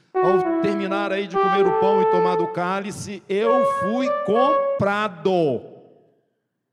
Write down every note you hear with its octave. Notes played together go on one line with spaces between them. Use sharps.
F#4
E4
G4
A4
C#5
D5
C#5